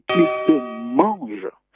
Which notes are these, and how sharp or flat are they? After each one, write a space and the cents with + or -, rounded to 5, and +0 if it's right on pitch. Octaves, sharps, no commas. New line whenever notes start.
F#4 +45 D#5 +0